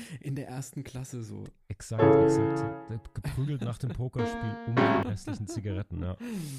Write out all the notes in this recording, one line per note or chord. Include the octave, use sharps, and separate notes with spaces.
C#3 E3 G#4 A4 C#5
A#3
G#1 F#3 G3 C#4 G4